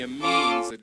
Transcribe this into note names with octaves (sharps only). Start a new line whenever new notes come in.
C#4 F4 A4 D6